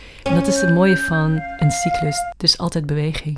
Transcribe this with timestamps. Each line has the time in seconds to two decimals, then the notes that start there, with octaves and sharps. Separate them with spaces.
0.26 C#4
0.55 G6
1.35 F5